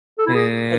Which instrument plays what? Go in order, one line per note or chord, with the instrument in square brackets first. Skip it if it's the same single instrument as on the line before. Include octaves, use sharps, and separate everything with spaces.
[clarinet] A4
E4
G#4